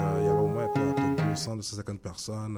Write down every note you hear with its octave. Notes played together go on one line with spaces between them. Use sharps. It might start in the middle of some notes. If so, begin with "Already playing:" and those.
Already playing: D#2 D#3 G#4
C#3
C#3
D#2 D#3